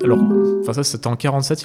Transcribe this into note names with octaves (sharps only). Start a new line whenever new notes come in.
F#4
B3
G#3
A#3
G4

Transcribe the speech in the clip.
Alors, enfin ça c'était en 47.